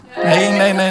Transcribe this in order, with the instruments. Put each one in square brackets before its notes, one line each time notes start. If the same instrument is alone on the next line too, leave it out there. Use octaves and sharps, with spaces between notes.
[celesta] F4 G#4 C5 F5 [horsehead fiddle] D#5